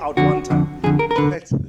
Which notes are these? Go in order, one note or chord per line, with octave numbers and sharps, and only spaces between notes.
F2 D3 F#4
F2 D3
F2 D3 G#4
A#4
A#4
D3 B4